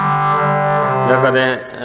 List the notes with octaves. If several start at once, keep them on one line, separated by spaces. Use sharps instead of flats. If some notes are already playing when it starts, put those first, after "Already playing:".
Already playing: D3 G3
D3 G3
C3